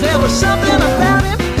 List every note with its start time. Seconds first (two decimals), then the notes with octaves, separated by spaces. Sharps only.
0.12 A#2 C#5 C6
0.48 E5
0.66 C4 D4 D#4 G#4
0.82 C5 F#5
0.97 E2 C3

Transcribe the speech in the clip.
There was something about him